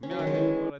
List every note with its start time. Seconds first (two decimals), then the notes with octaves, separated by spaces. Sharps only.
0.03 C#4
0.11 F#3
0.19 D#3
0.27 G#3
0.35 E3